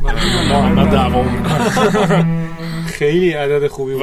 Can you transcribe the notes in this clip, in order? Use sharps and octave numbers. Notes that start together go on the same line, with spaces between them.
D#2 B2 F3 G3
E3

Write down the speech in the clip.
محمد دوام. خیلی عدد خوبی و.